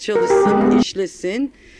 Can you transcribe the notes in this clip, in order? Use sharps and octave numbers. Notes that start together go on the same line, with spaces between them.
A#4
G4
G#3
B3